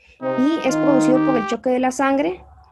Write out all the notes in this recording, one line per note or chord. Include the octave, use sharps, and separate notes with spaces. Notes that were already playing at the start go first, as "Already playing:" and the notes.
C3 C4 D#4
D#3 D#4 F4
G4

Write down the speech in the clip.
y es producido por el choque de la sangre